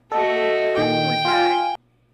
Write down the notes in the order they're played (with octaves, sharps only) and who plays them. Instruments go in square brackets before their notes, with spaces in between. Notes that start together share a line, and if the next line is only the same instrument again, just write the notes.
[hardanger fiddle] A3 F#4 [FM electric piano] A4 [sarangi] D#5
[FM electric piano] A#2 D#3 [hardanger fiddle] G5
[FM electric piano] F4 F5 [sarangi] G#5